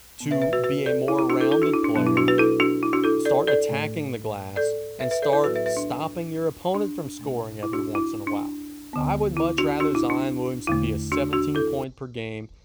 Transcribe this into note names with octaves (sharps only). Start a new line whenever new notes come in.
B2 B3
B4 E5
B4 E5
F#4 B4
F#4 B4
A4 D5
E4
E4
D4 F#4
E4 A4
E4 A4
D4 F#4
E4
D4
B2 F#3 B3 D4
E4
D4 F#4
F#4 B4
E4 A4
D4 F#4
E4
D4 F#4
E4 A4
A4 D5
A4 D5
A2 A3
A4 D5
B4 E5
B4 E5
A4 D5
E4 A4
A2 F#3 B3 F#4 B4
B4 E5
B4 E5
D4
D4
B2 A3
E4
D4 F#4
E4
D4
D2 D3 B3
E4
D4 F#4
D4 F#4
E4
D4
E2 D3 A3 E4
D4 F#4
D4 F#4
E4 A4